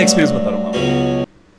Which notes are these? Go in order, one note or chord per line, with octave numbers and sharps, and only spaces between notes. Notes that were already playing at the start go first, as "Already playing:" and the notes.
Already playing: G2 F#3 A3 D4
C#2 B2 F#3 C#4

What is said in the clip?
एक्सपीरियंस बता रहा हूँ आपको।